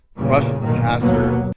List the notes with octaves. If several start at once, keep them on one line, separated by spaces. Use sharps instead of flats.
E2 G2 A#2 C#3
B1 A#2 D#3
D#2 B2 F#3 A#3 B3